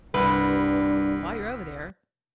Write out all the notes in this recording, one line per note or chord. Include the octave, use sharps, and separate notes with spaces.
C2 G2 B4